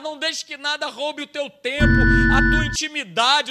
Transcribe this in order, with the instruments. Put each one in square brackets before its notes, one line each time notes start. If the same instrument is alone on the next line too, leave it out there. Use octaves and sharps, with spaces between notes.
[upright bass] F1 A#2 [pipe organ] E4 F#6 A6